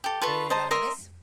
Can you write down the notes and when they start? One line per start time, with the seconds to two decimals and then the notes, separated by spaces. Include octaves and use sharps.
0.04 G4 A4
0.22 F4 A4 B4 C#6
0.50 C5 D#5 A5 A#5
0.71 A#4 D#5 E5 C6